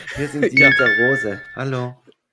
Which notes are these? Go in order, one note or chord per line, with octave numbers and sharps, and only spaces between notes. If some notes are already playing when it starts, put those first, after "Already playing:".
C#7
A6
G#6
F6
A6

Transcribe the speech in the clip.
Wir sind die ja. mit der Rose. Hallo.